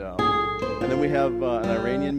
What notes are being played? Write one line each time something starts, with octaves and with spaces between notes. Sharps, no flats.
G#4
C5
F4
G3